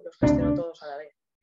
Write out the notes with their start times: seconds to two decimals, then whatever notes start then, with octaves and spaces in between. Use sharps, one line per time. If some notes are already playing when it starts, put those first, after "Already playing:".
0.23 D2 C3 D4
0.40 D4